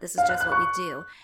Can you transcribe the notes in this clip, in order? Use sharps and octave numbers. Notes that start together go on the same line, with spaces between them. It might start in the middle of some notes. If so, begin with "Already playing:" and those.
F5
F#6
F#6
C#6